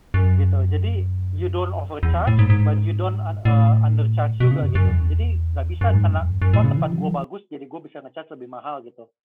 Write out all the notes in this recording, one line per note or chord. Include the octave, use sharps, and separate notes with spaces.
F#2
E2
A2
G#2
G#2
A2
B2
C#3
F#2
F#2
E2
F#2
G#2
F#2
E2
F#2
F#2
A2
C#3
E3
F#3
E3